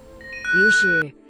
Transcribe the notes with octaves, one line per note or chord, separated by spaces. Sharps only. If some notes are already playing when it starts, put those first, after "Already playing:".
A#6
D#7
F#6